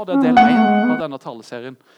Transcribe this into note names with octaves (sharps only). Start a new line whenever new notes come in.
C#4
B3
A3 F#5
B3
A3
G#3
B3